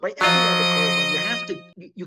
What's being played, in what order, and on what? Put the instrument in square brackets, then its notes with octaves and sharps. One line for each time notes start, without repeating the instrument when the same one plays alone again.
[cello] F3 [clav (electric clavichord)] F#3 F4 [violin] D#5